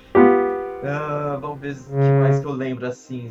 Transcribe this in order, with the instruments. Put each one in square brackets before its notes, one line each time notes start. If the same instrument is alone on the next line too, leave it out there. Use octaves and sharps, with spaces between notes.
[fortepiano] B3 F4 G4
[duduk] C#3